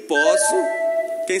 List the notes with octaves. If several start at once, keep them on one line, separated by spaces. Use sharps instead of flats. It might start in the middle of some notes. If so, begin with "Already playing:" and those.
G6
D#5
D5
A5
E5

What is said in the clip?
posso, quem